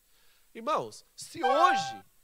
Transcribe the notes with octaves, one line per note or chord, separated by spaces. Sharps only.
G5
C#5
E5
G5